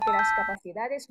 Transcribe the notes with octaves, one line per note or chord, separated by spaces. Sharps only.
A5
E6
B6
G6